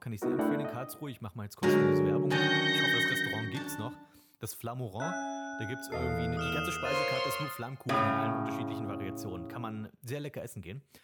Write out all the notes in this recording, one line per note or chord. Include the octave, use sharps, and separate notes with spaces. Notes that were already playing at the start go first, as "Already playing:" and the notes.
B3 D#4 E4 F#4 A#4
A3 D4 E4 D5 F#5 G5
D#5
D3 F#3 G#3 A#4
D#3 C#4 D4 G6 A#6 C#7
D4 A5
C#4 E5 G#5 F#6
E2 A4 D#5 F5 C7
D#6 F6 E7
A#4 C5 C#5 F5 C6 A6 D#7
A2 C#3